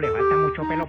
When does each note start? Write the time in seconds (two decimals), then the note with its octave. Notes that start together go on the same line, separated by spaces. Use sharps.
0.03 A4
0.18 G4
0.61 D#4